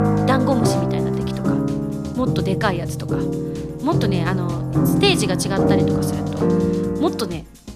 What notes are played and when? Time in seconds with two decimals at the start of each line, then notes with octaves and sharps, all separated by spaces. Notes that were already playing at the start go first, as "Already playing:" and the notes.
Already playing: G#1 G#2 D#3 A#3
0.61 C2 C3 G3
1.44 D#2 C#3 G#3
2.26 F1 F2 D#3 A#3
3.09 D#2 C#3 F3 A#3
3.92 F1 F2 C3
4.74 F1 D#2 C#3 F3 C4
5.58 G1 G2 D#3 A#3 C#4
6.40 G2 F3 A#3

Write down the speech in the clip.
ダンゴムシみたいな敵とかもっとでかいやつとかもっとねあのステージが違ったりとかするともっとね